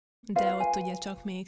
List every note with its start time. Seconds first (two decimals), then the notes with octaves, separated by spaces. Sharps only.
0.36 F4 B4 F5
0.60 G#5